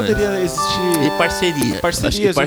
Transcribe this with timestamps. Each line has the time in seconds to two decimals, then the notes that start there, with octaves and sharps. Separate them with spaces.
0.12 C3 F#6
0.58 G3 A5 D6
1.25 F#6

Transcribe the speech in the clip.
poderia E existir. parceria. Parcerias, falar.